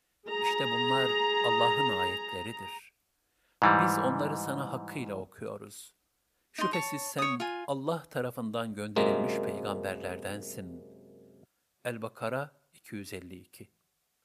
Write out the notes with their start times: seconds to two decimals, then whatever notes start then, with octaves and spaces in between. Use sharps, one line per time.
0.28 G#4 A#5
3.62 G#2 E3 G3
6.58 D#4 C6
6.73 C#5 A5
7.18 C#5 D#6
7.40 F4 G#5
8.96 F#2 C3 G#3 A#3